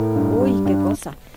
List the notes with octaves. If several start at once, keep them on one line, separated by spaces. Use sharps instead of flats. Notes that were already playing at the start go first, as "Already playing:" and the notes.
Already playing: A2 A#4
G2
G3
G2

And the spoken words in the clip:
Uy, qué cosa.